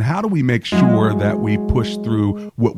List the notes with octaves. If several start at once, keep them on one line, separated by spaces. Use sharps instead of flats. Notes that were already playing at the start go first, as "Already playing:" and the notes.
F#3 G#3 E4 F#4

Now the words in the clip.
how do we make sure that we push through what